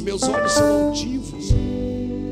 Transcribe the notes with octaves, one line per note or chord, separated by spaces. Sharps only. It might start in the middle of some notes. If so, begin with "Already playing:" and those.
C4
D5
D5
D4